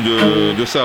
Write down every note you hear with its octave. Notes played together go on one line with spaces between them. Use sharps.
D#3 G#3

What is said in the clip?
de, de ça.